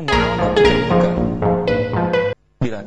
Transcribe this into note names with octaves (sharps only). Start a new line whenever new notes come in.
G#4
A#1 A#4
G#2 F3
G#4
A#1 A#4
G#2 F3
A#1
G#2 F3
A#1 B4
G#2 F3
B4